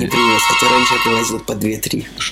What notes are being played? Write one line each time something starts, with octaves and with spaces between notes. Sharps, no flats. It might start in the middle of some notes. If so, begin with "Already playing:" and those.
A#5 C6 C#6 E6 F6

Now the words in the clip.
не привез, хотя раньше я привозил по 2-3.